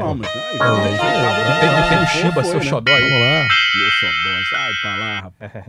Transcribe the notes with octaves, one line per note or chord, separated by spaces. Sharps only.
D#5
D#3 G#3 C#4
F4 A#4 F5 A5
F6 A#6 B6 C#7 D#7 F#7
E6 G6 C7 E7 G7
F#6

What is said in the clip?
vamos, então, aí, vamos É, respeitar aí, votação. E tem, Vamos e lá. tem o Chimba, foi, seu né? xodó aí. vamos lá. Meu xodó, sai pra lá, rapaz.